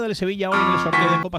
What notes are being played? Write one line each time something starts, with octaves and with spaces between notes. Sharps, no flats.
F2 C#6 D6 F6
D2 E3 C#6 B6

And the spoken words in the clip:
del Sevilla hoy en el sorteo de copa